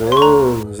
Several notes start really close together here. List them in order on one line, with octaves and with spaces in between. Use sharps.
C#5 C6 C#6 A#5